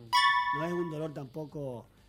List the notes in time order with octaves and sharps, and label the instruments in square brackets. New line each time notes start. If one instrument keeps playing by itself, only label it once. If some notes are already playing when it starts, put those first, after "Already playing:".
[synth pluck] B5 C#6 A6